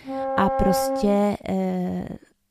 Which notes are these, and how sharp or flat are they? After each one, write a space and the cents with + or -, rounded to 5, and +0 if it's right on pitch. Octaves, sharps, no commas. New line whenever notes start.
C4 +40